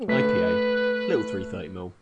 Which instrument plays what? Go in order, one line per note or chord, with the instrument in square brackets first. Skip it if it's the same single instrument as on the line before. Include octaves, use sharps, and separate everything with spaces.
[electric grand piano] A3 B6 [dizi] B4